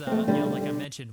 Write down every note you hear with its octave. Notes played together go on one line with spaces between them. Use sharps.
C4
F2 A3
D3 G3
D3
D3